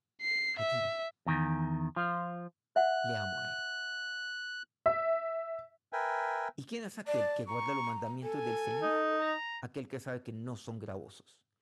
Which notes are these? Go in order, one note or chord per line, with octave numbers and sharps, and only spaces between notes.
C7
E5
E2 D#3
F3 F4
E5 F#5 F#6
E5
A#4 B4 E5 G5 G#5
D5 A5
A#5 C#6
A4 G#5
D#4
A#5